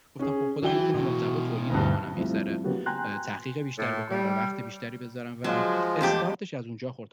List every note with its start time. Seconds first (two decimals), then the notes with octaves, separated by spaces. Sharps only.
0.19 C#4 G#4
0.62 E3 F#3 G5 G7
0.95 B2 E3
1.70 D2 G2
2.17 F3 G3 A3 C4 E4 F4
2.64 C#3 F#3 A#3 B3 F#4 G4
2.86 G5 G#5 A#5 C6 F#6
3.78 A2
4.10 G3
5.44 F3 F#3 G#3
6.01 E2 A3 G4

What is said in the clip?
گفتم خب خودم می‌تونم محتوا تولید بکنم یه سر تحقیق بیشتر بکنم و وقت بیشتری بذارم و استارتش از اونجا خورد.